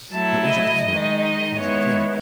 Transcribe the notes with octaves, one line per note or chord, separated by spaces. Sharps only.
F#3 A3 E4 A5
D#5
D#3 G#3 D#4
D#5
D#3 G#3 B3 E4 C#5